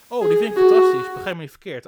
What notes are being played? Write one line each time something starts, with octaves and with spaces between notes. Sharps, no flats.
G#4
F#4